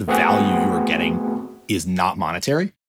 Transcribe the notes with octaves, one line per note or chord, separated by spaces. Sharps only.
A3 B3 C4 F#4 G#4 F#5